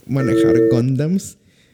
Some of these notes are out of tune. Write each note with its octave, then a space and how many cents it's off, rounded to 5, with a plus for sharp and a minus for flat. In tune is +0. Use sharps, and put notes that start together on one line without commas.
E4 +15 A4 +45 C#5 +10